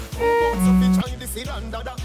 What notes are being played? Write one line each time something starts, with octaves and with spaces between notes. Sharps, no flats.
A#4
F#3